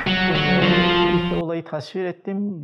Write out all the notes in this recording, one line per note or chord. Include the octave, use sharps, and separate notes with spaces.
F#3
F#3
F3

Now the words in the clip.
Ee, işte olayı tasvir ettim.